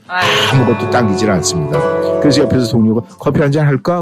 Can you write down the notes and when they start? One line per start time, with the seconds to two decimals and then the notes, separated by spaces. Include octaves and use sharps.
0.22 G#2 C#3 F#3 A3
0.78 F#4
1.23 G2
1.73 F#2 E3 D#4 F#4 B4 C#5